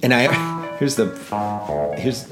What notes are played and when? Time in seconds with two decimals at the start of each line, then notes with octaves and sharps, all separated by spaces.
0.10 A5
0.27 E3
0.63 D5
0.97 C#4
1.32 G#2
1.69 D2
1.93 C#5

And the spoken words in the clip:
and I here's the here's